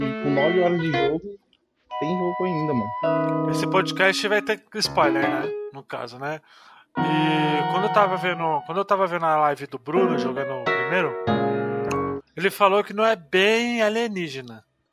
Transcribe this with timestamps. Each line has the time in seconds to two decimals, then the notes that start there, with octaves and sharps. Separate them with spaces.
0.01 A3
0.20 F#4
0.37 B6 G7
0.79 B4
0.94 F4 A#4
1.91 D#5 F#5 B5
3.03 D#3 C#4 B4 E5 D#6
4.85 C#2
5.03 E4 G#4
5.22 D4 D#4 F#4 C5 C#5 E5
5.43 G#4
6.97 D#3 F3 A#4 F#5
9.96 F#3 A#3 B3
10.36 C#5
10.66 F#4 A#4 E5
11.27 A#2 C#3 G#3 G#4
11.87 F#1 C#6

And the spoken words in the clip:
com 9 horas de jogo tem jogo ainda, mano. Esse podcast vai ter spoiler, né? No caso, né? E quando eu tava vendo. Quando eu tava vendo a live do Bruno jogando o primeiro, ele falou que não é bem alienígena.